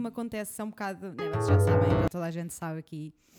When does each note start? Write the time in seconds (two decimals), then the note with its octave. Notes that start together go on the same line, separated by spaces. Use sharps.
1.18 G#4
1.33 A2
1.48 G2
1.67 D#1
1.90 C2